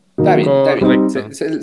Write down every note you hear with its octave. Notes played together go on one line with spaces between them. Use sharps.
D#3 F#3 A#3 D#4
G3 C4 D#4